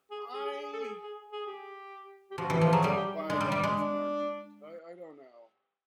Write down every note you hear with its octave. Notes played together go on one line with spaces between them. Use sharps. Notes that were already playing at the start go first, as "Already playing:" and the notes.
G#4
G#4
G#4
G#4
A4
G#4
G#4
G#4
G4
G4
F3 F#4
E3 G4
F3 G4
F#3 G#4
G3 G#4
G4
D#4
G#3 D4
G3
G3
G#3
D4